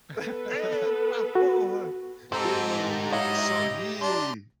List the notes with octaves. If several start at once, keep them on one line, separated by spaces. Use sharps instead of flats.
B3 A4 B4
F#4
G#2 C4 D#4 G4 A4 A#5
F#3 E4 D#5 F5
E4
D4 C6